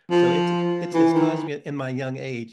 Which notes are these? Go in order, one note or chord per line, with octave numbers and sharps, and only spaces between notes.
F3
E3
D#3